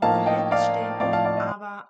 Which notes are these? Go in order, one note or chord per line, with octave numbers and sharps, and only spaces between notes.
A2 F3 A#3 D#4 F5 A5
D#5 G5
D5 F5
A2 F3 C4 D#4 D5 F5
F5 A5
D5 F5
D#5